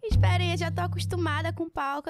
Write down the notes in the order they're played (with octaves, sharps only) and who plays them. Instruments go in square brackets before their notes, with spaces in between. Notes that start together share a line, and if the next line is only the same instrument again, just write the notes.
[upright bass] G2 E3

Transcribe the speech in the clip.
experiência, já tô acostumada com palco.